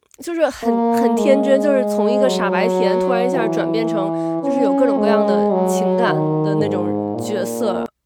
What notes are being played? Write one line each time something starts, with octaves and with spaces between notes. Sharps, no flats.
A#3
G#3
F#3
E3
C#4
G#3
F#3
D#3
G#2
A#2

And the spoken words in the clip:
就是很很天真，就是从一个傻白甜突然一下转变成就是有各种各样的情感的那种角色，